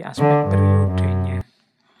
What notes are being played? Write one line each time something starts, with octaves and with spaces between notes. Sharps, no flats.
D3
G2
F#2